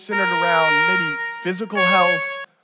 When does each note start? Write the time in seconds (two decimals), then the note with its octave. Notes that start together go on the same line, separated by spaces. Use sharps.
0.13 A#4
1.77 C#5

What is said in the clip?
centered around maybe physical health,